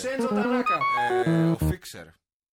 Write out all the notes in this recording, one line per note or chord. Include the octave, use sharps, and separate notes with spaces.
A#3
G#3
B3
D#6
C#6
G#5
F#4
E3
D#2